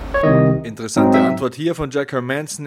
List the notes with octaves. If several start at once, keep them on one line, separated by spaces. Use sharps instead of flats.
C#5
C2 C3 D#3 D#5
G#2 F#3 C4 D#4
E5